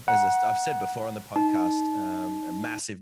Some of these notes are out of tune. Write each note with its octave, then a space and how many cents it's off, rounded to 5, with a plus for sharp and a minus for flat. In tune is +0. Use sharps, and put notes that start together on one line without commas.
F#5 +0 A#5 +35
D#4 +0 A5 -25